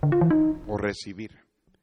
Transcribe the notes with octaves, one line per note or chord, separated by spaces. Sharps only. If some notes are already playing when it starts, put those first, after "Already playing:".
D3
F4
E3
D#4